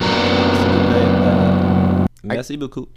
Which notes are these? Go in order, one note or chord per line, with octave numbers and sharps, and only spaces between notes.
F#2 F#3 A#3 B3 D4 A#5